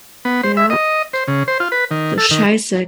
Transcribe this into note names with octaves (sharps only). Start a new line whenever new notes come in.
B3
C5
E5
D#5
C5
C#3
C5
F4
B4
D#3
A4
D#3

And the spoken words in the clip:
Ja. So scheiße.